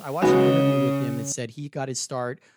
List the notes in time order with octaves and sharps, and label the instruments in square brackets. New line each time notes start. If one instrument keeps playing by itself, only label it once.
[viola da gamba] C#3 [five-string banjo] G#3 B3 D#4 F#4